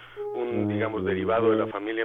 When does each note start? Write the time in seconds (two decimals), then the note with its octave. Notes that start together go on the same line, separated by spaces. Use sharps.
0.17 G#4
0.52 G#2
0.96 F#2
1.37 A2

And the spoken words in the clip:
un, digamos, derivado de la familia